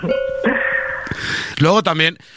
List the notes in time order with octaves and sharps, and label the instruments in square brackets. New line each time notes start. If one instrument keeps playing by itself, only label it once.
[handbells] C5 C#5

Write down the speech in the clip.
Luego también,